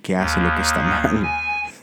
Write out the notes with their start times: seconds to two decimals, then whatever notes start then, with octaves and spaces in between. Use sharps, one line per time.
0.18 D#2
1.23 G#5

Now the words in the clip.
que hace lo que está mal,